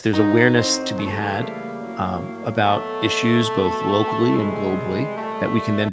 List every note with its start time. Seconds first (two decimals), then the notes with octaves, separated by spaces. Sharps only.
0.13 A2 F#3 D#4
0.55 C4
0.97 C#3 E3 G3 A3
1.38 A#3
1.80 A2 F#3
2.65 B2 F#3 A3
3.48 B2 F#3
4.32 C3 E3 G3 G#3
5.16 A#2 G3 A3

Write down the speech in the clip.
there's awareness to be had um, about issues both locally and globally that we can then